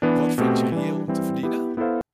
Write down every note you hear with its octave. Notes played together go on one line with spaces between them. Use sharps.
E3 B3 D4
B2 A3 C4 G4
E3 G3 D4
E3 G3 C4 E4
B3 E4 G4
B3 E4 A4 C5 F5